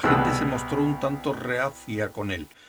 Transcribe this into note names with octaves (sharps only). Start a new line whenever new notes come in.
C2 B2 G#4 E6 F#6